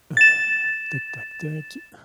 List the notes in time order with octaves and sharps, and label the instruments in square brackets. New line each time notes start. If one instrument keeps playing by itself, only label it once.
[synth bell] A6 E7